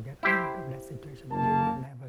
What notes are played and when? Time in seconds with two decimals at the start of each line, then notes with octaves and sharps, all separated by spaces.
0.23 E4 G4 C5
1.31 F#1 A#3 A5